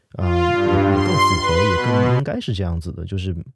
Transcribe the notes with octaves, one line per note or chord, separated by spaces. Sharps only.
F4
G2
C6
B4
B2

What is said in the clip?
嗯、也也更符合，也更应该是这样子的，就是